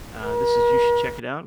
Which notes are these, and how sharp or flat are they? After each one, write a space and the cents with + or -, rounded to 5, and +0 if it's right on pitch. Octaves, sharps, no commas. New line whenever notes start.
A#4 +40